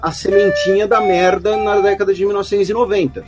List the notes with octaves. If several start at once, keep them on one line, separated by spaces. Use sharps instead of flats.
D5
G5
F#5
G5